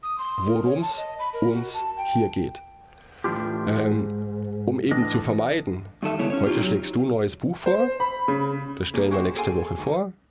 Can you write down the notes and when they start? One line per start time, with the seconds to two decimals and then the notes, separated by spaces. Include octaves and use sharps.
0.03 D#6
0.18 C6
0.47 A#4
0.65 C#5
0.82 A5
0.97 D#5
1.19 B5
1.33 A#4
1.53 F#4
1.74 A5
1.97 G5
3.24 A2 E3 F3 D4 F4 G4
3.78 G#2
4.91 A2 E3 D4 D#5
6.03 G2 D#3 A4 E5
6.18 E2 C#3 G#3 B3 E4 C#5
6.30 C#4 C#5
6.47 D#4 F4 G4
6.61 F#3
7.66 C5
8.00 B5
8.28 C#3
8.94 A#3 G#4 C#5
9.11 C#4 D4 F#4 G4 B4 C5
9.36 G#4 A4 F5 G5 G#5 C6
9.78 G#2 D#3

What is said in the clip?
worum es uns hier geht. Ähm, um eben zu vermeiden, heute schlägst du ein neues Buch vor, das stellen wir nächste Woche vor,